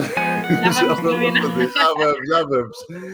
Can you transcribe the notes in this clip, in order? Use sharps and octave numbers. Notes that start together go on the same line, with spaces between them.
F3 G#3 B3 G#5
F#5
B4
F3 A#3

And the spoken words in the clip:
já, já vamos, fazer. Já vamos, já vamos.